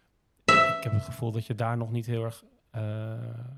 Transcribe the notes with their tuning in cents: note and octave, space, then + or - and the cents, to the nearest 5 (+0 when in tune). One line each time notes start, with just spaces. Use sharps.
E5 +5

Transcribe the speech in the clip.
ik heb het gevoel dat je daar nog niet heel erg. Uh,